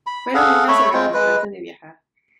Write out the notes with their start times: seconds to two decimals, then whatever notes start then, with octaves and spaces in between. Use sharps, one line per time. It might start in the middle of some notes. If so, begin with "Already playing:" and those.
0.07 B5
0.34 G#4 A4 F5 F#5
0.68 A3 C#5 B5 C#6
0.93 G#3 C4 F4 G5
1.14 G#3 B4